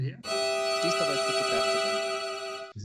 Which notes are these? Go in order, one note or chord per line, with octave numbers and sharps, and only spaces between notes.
G4 E5 D#6 E6 F#6